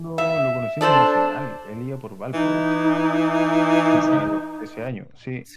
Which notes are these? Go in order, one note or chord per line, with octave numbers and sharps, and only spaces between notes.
E5
D4 A4 B4 C5
E3 D#4